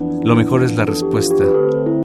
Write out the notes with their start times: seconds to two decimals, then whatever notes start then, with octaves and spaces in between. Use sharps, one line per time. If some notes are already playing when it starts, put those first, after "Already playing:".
Already playing: F2 E3 B3 D4
0.22 E4
0.55 F4
0.88 A4
1.02 G4
1.17 F4
1.31 G4
1.43 B4
1.54 D3 A3 C4 A4
1.86 E4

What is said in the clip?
lo mejor es la respuesta?